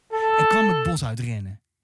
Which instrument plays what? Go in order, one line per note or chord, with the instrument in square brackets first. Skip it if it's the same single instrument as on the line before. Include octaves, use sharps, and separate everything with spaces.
[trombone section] A4